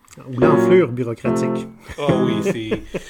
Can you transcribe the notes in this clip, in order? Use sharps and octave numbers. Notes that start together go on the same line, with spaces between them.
A#2 F#3 A#3 C#4 F4
C3 F3 A3
C3 E3 G#3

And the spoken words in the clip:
Ou l'enflure bureaucratique. Ah oui, c'est.